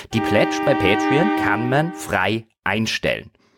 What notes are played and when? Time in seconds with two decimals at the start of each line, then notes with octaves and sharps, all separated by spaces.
0.14 D#4 G4